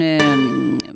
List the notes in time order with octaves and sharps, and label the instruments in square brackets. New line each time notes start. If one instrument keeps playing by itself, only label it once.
[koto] D5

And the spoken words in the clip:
eh,